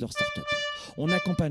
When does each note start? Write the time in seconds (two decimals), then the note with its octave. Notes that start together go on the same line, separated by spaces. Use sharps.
0.17 D5
0.47 D5
1.08 D5